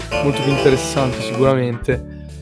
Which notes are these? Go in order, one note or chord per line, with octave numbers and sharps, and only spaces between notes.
A2 D4 F4
A2 A4
G4
F4
E3 E4 G4
E3
A2
A2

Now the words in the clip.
molto più interessante sicuramente